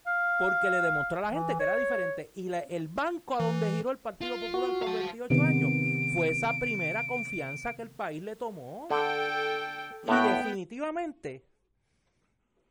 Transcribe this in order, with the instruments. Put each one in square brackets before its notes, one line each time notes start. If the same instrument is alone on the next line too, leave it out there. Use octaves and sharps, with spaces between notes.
[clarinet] F5
E3
C#5
[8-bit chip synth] E3
[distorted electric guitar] F4
[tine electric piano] F#4
[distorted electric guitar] F5 A5
[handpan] C3 D#3 B3 [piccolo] D7
[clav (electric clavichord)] D3 [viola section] A4 G5
[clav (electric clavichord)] A2 F#4 [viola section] B3 G5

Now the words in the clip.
Porque le demostró a la gente que era diferente. Y la- el banco a donde giró el Partido Popular por 28 años fue esa primera confianza que el país le tomó. Y definitivamente